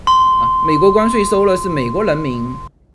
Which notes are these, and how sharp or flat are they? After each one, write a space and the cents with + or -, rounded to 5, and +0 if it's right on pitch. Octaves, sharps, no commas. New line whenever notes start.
C6 -10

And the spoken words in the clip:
啊。美国关税收了，是美国人民